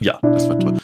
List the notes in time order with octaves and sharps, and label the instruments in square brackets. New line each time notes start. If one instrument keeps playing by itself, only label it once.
[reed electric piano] B2 [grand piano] D4 E4
[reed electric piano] F#3